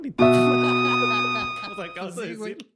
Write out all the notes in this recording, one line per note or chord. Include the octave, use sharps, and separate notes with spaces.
B2 F#4 E5 D#6